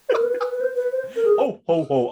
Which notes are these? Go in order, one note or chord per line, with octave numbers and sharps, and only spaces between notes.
A#4
B4
B4
B4
B4
C5
B4
C5
A#4
G#4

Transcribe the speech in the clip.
Oh, ho, ho.